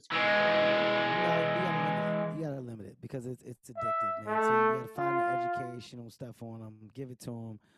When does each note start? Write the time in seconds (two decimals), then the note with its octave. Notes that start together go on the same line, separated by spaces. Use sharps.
0.12 E3 G#3
3.77 E5
4.27 A3
4.98 F4